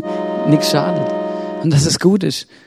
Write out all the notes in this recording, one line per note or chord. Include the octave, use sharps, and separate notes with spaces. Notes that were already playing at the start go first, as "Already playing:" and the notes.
F#3 G#3 D#4 F4 D#5